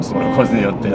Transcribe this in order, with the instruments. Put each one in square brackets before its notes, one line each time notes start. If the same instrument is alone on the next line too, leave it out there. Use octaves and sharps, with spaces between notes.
[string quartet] C4